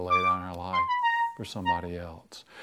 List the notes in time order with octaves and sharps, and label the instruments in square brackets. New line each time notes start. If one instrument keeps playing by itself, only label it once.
[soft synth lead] D6
C6
B5
A#5
A#5